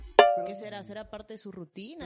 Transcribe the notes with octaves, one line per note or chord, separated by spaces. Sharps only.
D5 F5